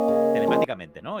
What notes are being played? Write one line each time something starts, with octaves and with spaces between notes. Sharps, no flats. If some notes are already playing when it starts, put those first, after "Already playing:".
Already playing: A#3 C#4 D#5 F5
C#3
F3 G#3 C4